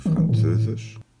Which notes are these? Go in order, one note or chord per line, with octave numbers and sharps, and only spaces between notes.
D#3
D#3
A2